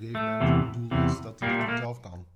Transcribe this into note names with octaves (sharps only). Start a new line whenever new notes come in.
A3
E2 C3 E3
E2 C3 E3
A#2 G3 A#3
A3
A#3